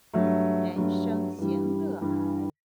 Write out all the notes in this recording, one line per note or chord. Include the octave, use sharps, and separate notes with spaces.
G2 F#3 A3
G2 F#3 A3
G2 E3 G3
G2 E3 G3